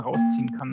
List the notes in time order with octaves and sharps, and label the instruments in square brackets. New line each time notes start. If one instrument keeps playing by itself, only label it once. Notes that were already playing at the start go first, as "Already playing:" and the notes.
[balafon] A#3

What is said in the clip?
rausziehen kann.